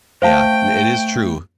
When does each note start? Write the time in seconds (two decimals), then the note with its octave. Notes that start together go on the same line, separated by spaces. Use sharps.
0.22 A3 C5 F5 G5 A5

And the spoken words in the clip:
Yeah, it is true.